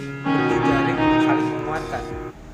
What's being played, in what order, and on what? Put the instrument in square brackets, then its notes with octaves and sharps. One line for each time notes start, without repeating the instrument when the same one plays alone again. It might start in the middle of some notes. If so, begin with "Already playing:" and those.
Already playing: [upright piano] C#3
[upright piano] D#3 [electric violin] C#4
[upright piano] B2
A#2
[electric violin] C#4
D#4